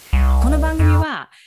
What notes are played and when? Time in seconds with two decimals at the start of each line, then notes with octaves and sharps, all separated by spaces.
0.13 C2
0.79 F2